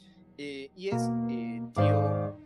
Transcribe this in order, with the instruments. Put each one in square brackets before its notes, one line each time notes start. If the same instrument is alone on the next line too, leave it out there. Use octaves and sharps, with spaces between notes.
[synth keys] B2 A#3
[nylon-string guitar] G#2 D#3 D5 [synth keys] C5 F5 D6